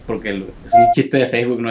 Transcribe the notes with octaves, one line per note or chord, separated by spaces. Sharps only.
F5